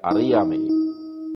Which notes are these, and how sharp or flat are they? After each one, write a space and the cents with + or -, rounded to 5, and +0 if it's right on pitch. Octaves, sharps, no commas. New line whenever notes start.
D#4 +25
D#4 +35